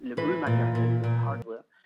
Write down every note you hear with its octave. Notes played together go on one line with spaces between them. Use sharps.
E3 B4
A#2
A#2
A#2